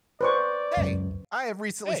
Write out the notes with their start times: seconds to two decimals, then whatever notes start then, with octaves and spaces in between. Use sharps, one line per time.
0.21 B4 C5 D5 C#6
0.77 C#2 F#2